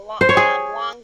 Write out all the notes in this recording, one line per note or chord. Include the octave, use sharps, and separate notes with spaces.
C5
C#5
G#4